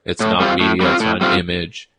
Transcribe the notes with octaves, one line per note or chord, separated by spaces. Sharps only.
A2
G3 C4 F4
A2
G3 C4 F4
A2
G3 C4 F4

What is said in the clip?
It's not media. It's not an image.